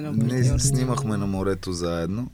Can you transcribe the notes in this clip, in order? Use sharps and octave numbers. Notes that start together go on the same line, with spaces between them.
C#3
B2
C#3